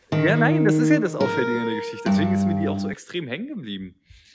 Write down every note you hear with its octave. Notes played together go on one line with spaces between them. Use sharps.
D#3
A#4
G2